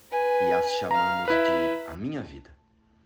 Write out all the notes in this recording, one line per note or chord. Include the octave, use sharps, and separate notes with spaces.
B4 G#5
F5 A#5 F6
E4 B4 E5 B5